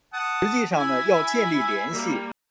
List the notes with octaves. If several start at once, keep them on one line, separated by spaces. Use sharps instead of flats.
F#5 A5 D#6
E4 E5 G#5
G3 A#3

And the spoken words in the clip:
实际上呢，要建立联系，